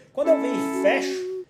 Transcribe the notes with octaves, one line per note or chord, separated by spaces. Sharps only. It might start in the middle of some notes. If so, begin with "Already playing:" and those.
C#4 E4 A4
F#4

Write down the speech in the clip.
Quando eu venho e fecho,